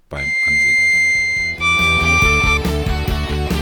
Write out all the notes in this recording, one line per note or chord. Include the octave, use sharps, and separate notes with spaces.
C7
D6
D6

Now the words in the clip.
beim Ansehen.